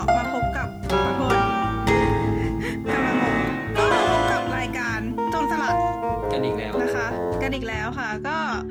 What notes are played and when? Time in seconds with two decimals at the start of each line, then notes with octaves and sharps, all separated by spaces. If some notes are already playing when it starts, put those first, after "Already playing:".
0.08 F5
0.89 F#3 G3 G#5
1.30 G4 A#4 G5 D6
1.87 G#1 D2 A2 G#4 A#5
2.87 A#2 D3 D#3 F#3 C4
3.75 G3 A3 D#4 G#4
3.90 B3 D4 E4 F4 C5
5.17 A#4
5.68 F4
6.02 A#3
6.22 G#2
6.74 E2
7.10 F2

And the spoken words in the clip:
มาพบกับขอโทษกำลังงงก็มาพบกับรายการโจนสลัดกันอีกแล้วนะคะกันอีกแล้วค่ะ ก็